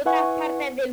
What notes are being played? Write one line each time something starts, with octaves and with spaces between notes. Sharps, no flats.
E4 B4 E5 F#5 G#5 C#6